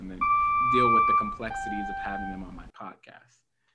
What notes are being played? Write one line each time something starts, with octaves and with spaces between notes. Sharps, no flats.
D6
G5